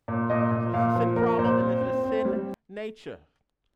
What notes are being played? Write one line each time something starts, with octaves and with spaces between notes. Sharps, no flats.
A#2
A#2 D#5
A#2
A#2 F5
F3
A#3 A#4
A#2 C5
C4
C4
C4
G3